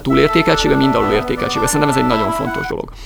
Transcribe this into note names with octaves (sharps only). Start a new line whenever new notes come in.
E5
A4
D4
D4
E5
B3
B3
D5
D4
D4
E5
E4
E4
F#5